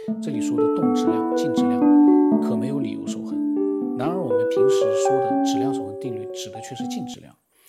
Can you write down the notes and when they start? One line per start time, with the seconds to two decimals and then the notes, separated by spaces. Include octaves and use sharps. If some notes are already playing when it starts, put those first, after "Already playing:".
Already playing: A4
0.08 A3
0.33 D4
0.58 A4
0.82 B3
1.07 E4
1.32 B4
1.57 B3
1.82 D4
2.08 F#4
2.32 A3
2.56 C#4
2.82 E4
3.07 A3
3.31 D4
3.56 G4
3.82 B3
4.06 E4
4.30 B4
4.57 G4
4.81 C#5
5.05 G5
5.30 C#4
5.56 G4
5.80 C#5
6.05 F#4
6.30 C#5
6.55 G5
6.80 B3